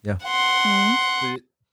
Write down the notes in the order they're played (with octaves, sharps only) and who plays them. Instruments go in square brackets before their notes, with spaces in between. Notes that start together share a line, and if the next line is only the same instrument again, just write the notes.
[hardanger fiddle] F#5 C6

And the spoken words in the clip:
Ja. Mhm. Die,